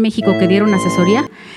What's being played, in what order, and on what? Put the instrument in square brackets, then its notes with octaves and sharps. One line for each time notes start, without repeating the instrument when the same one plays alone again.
[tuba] A2 [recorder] E5
[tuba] A1 [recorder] C6